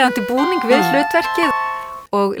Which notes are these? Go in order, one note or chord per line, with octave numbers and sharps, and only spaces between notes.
B4
G4 F#5 C6
F#4 F5 A5 D#6
C5 E5
C#6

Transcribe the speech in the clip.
eða búning við mm. hlutverkið og